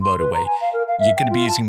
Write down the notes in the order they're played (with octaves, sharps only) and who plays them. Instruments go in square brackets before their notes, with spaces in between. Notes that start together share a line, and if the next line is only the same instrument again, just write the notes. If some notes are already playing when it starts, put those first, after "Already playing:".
[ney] C6
B4
A#5
G#5
F5
A#4
F5
E5
G5
F4
A5